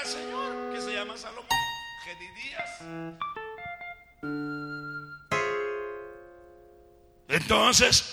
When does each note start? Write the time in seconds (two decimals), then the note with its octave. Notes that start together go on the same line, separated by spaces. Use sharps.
0.02 B3 G#4
1.51 A#5
2.59 F5
2.80 E3
3.22 D6
3.36 A4
3.58 F5
3.81 F5
4.23 D3 F6
5.31 F4 G#4 C5 C#5 E5